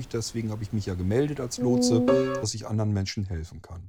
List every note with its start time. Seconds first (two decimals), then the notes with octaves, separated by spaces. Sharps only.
1.59 B3
2.08 C3 C#5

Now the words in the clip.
ich, deswegen habe ich mich ja gemeldet als Lotse, dass ich anderen Menschen helfen kann.